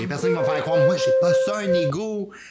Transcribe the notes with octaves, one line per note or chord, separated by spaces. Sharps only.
A#4
C5
C5
C5
C5